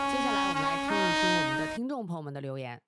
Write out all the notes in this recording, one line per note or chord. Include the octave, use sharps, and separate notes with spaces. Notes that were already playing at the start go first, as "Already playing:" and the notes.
Already playing: C#4
C#4
D#4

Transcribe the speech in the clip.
接下来我们来听一听我们的听众朋友们的留言。